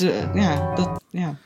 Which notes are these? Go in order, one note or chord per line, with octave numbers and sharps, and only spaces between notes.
F1 F#2 D#3 E6
F#5 G5 A5 B5 C#6
G#1 F3 D#5 D#6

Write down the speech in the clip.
Eh, ja, dat, ja.